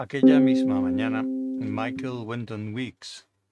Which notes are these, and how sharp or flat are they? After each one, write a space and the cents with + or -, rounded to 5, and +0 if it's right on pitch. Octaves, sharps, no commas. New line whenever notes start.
C4 +0 G4 +0